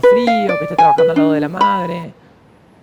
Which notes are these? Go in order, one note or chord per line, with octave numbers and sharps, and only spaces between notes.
B4
F5
D5
G#5
B4
D4
B5